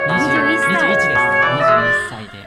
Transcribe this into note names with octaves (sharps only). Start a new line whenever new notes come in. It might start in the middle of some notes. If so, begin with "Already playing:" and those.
Already playing: C#2 C#5
B2
A3
C#4
C#2
B2
C#5
E3 D5
E5
G#3
D5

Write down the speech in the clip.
20 21歳。21ですね。21歳で、